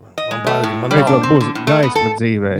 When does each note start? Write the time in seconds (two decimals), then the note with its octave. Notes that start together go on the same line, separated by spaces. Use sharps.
0.18 D#5
0.31 G#3
0.47 A3
0.63 A2
0.91 G3
1.07 D4
1.23 C4
1.41 D3
1.55 A2
1.67 A3
1.83 B3
1.95 A4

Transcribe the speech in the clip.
man baigi, man Beidzot, nav. būs gaisma dzīvē.